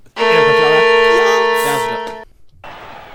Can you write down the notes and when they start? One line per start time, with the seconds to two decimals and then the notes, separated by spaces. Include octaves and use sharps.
0.16 A3 A#4